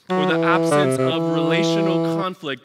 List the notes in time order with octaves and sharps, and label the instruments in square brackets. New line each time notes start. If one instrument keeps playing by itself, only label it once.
[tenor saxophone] F#3
E3
D3
C3
C3
E3